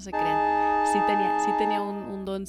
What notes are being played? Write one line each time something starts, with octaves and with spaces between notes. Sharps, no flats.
D#4 G#4 A5